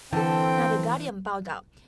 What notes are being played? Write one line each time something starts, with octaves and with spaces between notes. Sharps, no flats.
D3 E3 C4 A4 G5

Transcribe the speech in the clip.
那 The Guardian 报道，